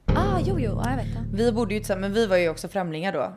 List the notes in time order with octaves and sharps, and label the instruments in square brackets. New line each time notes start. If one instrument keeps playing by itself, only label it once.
[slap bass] D1 E2 G2